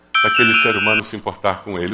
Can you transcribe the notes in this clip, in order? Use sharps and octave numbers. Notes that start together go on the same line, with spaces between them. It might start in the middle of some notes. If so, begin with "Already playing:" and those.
E6 G6 D7 G7
F#6 E7 F7
E6 D#7 F7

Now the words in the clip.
daquele ser humano se importar com ele.